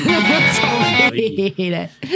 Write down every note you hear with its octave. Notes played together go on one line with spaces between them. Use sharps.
G#3
F#3
C#2
A3
G#5
F4
B3